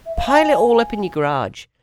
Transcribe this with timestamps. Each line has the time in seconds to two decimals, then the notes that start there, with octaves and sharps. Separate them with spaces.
0.05 E5
0.16 F5
0.27 G#5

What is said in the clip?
Pile it all up in your garage.